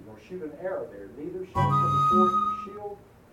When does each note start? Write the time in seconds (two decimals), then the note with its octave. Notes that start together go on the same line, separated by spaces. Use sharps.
1.55 G2 C#3 G5 B5 C#6
1.70 D#6
2.12 G#3